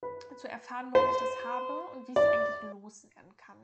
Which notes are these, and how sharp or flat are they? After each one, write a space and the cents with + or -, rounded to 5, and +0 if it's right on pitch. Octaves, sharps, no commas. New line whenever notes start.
B4 -5
C5 -30
D5 -5